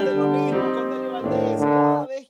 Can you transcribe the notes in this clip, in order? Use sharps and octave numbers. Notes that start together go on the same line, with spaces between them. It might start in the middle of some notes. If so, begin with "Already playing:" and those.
Already playing: G3 D4 G4
D3
F3 C4 D#4 G4
A2 D#3 A#3 D4
D3